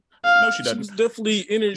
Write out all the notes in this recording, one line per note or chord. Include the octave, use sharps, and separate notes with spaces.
F5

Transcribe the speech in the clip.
No, she doesn't. She's definitely energy.